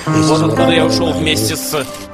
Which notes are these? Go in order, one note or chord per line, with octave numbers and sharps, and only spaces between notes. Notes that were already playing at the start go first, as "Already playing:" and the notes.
D#3
C4